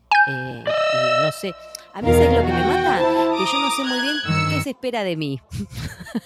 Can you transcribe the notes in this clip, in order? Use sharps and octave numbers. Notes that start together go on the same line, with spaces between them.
G#5 G6
D5 D#5 E6
E2 B2 D#3 A#4 F5
F#4 G5
E4 C5 A5
A#5 D6 D#6
F#6 G#6
G2 D#3 E6 C#7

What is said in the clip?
Eh, y no sé. A mí, ¿sabes lo que me mata? Que yo no sé muy bien qué se espera de mí.